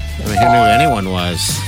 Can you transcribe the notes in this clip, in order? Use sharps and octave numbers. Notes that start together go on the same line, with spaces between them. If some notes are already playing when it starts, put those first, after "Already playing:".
F5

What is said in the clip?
I mean, who knew anyone was?